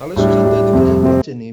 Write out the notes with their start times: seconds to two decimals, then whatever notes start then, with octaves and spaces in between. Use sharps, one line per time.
0.16 A2 G3 D4
0.45 A2 G3 D4
0.73 F2 C3 G3 C4
1.03 C3 G3 C4